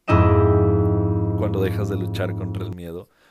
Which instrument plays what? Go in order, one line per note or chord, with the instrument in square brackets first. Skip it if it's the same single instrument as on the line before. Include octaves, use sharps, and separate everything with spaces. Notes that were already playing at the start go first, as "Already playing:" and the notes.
[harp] F2 G#2 E4 G4 D#5 E7